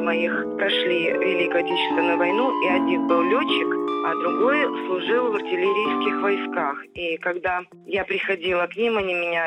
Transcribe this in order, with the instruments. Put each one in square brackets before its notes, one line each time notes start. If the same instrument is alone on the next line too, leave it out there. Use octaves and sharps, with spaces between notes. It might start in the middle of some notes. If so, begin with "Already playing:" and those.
Already playing: [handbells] A3 D4 F#4 B4
A#3 D#4 G#4
B4
C#5
D4 F#4 A4 C5
G5
A#5
A5
D4 F4 G#4 G#5
A5
B5
C6
B5
A#3 C#4 E4
C6
D4 F4 G#4 C#6
D6
D#6
B3 D4 F4 A4 D6
C#6
B5
C4 E4 A4 A5
G#5
C6
B3 D4 G4 D6
E6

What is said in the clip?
моих прошли Великую Отечественную войну, и один был летчик, а другой служил в артиллерийских войсках. И когда я приходила к ним, они меня,